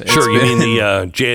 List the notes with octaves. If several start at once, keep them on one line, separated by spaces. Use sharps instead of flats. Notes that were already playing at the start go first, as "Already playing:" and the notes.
A#4 C#6